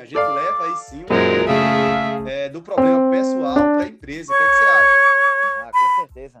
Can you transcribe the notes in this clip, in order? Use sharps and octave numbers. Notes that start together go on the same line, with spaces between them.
A4 D5 F5 D6
F#2 A#2 F#3 G#3 A#4 C5
C#3 A3 G#4 E5 F5
C4
D4
C#5 C#6
B5